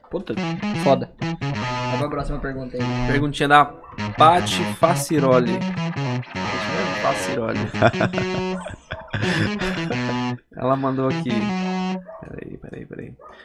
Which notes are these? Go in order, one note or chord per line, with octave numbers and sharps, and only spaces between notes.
F#3
E3
G#3
E3
F#3
E3
C#3
G#2
B2
B2
G#2
B2
G#2
F#2
G#2
E3
C#3
E3
E3
F#3
F#3
E3
C#3
B2
F#2
G#2
F#2
G#2
F#2
G#2
F#2
G#2
F#2
G#2
F#2
G#2
G#2
F#3
F#3
F#3
E3
G#3
F#3
E3
B2
E3
G#3
G#3
F#3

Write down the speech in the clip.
Puta, foda. Vai pra próxima pergunta aí. Perguntinha da Pati Faciroli. É isso mesmo? Faciroli. Ela mandou aqui. Peraí, peraí, peraí.